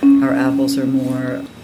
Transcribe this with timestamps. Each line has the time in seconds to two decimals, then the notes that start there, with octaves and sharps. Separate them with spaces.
0.03 C#4